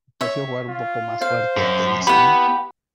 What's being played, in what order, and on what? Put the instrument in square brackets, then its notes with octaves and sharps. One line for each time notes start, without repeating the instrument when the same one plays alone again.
[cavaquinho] C#5 E5
[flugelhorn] F4
[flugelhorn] C5 [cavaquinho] F5
[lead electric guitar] F#2
[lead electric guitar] B3 [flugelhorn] E4 [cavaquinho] G4 F#5 [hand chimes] B5